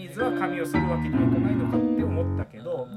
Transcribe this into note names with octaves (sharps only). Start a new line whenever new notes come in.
D4 F4 G6
D#2 A#5 B6
C2 F#2 A#2
A#3 B3 D#4
F#1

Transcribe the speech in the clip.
ャニーズは髪を剃るわけにはいかないのかって思ったけどうん。